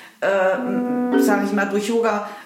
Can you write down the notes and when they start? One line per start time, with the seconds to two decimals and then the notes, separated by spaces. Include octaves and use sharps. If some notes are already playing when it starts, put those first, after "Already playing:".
0.58 B3
1.12 C#4 G4 A4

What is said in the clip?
äh, sage ich mal, durch Yoga